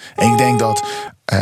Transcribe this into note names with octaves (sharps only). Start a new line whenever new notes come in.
G#4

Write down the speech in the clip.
En ik denk dat